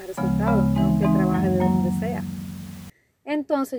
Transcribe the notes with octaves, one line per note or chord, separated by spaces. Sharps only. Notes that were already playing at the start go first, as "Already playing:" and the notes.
D2 C#3 F3 G#3 B3
D2 C#3 F3 G#3 B3
E3 G#3 C4 D#4
E3 G#3 C4 D#4
F#2 D#3 F#3 A#3
D#3 F#3 A#3